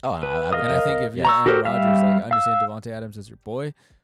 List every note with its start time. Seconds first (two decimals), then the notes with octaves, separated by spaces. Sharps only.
0.23 B4
0.52 A#4 D#5 F5 D#6
1.25 A#5 C#6 E6
1.46 F#4 G4 A4 A#4 C5
1.65 G3 E5 F5
2.31 F5 E6